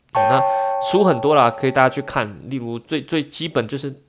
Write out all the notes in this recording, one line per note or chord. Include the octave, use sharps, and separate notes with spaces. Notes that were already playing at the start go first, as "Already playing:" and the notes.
C#5 G5 A5 C#6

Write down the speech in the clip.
那书很多啦，可以大家去看。例如最最基本就是